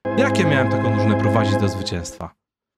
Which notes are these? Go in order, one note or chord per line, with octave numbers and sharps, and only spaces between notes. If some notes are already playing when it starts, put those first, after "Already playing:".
G#2 C4 E4 C5 G#5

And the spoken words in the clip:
Jak ja miałem taką drużynę prowadzić do zwycięstwa?